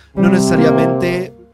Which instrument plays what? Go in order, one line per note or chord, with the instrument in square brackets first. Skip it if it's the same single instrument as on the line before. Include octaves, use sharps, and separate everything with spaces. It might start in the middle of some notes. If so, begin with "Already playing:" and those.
[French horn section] C3 [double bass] G3
[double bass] A#3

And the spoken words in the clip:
no necesariamente